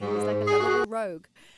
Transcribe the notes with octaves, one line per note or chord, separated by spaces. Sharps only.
G#2
G#4
F#4